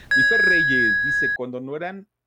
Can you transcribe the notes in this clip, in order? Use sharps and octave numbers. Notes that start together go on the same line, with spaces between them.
G#6